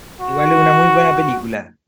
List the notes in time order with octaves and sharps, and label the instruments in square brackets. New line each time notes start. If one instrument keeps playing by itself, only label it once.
[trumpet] F#4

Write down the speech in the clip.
igual es una muy buena película.